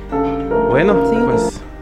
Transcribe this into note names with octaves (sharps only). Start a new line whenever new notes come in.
C#3 A4
F3 A3 A#4
C#3 A#4
A#4
F3 A3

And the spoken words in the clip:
Bueno, Sí. pues